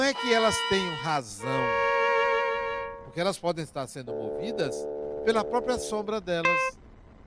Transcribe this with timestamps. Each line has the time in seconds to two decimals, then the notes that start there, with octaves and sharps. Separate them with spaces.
0.15 A#4 B5
1.43 A#4 C#5
4.08 D2
6.45 C5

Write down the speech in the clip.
é que elas tenham razão, porque elas podem estar sendo movidas pela própria sombra delas,